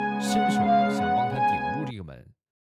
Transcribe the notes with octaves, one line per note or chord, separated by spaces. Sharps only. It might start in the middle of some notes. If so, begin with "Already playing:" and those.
Already playing: C#3 G#3 B3 G#5
F#5
F5
F#5
G#5